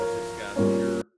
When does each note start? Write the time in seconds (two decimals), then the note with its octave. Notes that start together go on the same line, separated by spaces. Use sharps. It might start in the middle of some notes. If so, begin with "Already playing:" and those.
Already playing: F3 A#4 C#5 F5
0.56 A#2 G3 A#3 C#4